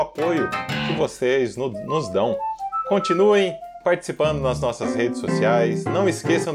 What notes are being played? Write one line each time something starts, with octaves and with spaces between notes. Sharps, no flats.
B2 F#3
D#4
C4 A4 D#5
D2 F#5 G#5
D#5
C6
E5
C#5
A5
G5
E6
C5
E6
C5
E5
F5
D2
B3 C4 F#4 D5 E5
E3 G3 A3 C4
A2 C#4 E4 F4 G#4 F#5
B1 D3 F3 G3 G#4 D5